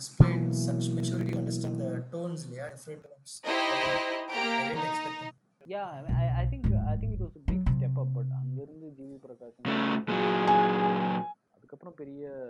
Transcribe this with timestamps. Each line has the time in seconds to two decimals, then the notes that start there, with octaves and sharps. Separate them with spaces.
0.20 B2 E3 F#3 A#3
3.45 D#4 E4 G4 C5 D#5
4.30 A#3 G4 A#5 D7
4.75 D#4
6.09 B1 C#3
6.64 D1 G#1
7.48 F#3
7.66 C3
9.66 C#3 A3
10.09 A#2 F#3 G#4
10.47 G#5